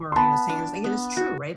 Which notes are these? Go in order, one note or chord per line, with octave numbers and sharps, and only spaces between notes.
C6
B3 A5 B5
D4
B3
F#4